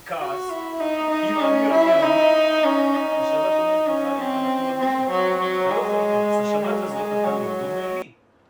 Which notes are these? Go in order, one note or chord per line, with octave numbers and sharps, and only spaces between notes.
F#4
E4
D#4
D#4
C#4
E4
D#4
C#4
D#4
C#4
C4
C4
F#3
F#3
G#3
F#3
G#3
F#3